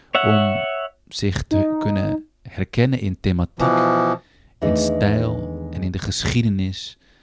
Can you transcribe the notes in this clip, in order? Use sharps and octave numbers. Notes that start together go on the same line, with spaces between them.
C#5 E5 F#5
D#4
B2 E3 F3
E2 D#3 G#3 A3 D4 D#4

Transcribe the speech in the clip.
om zich te kunnen herkennen in thematiek, in stijl en in de geschiedenis